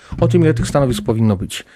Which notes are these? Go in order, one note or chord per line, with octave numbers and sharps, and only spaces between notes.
C#3
A#2
F#3
A#3
A#3
G#3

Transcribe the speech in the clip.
o tym, ile tych stanowisk powinno być.